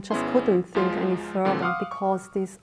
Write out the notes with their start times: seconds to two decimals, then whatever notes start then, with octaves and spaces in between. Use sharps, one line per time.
0.11 G#1 B3 C#4 E4 G#4 C6
0.75 E2 F3 G#3 F4 C6
1.45 A#2 D3 F#3 G#3 C4
1.62 F5 F#5 C6 D6 D#6 F6
1.91 C#6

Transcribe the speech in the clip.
just couldn't think any further because this